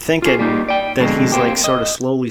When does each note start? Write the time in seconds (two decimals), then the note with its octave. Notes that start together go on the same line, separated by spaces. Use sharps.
0.22 F4 G#4
0.39 G3 A#3 D#4
0.69 D5 G5
1.00 F2 B2 D3 G#3
1.32 A#3 C4 G4
1.64 D#5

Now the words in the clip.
thinking that he's like sort of slowly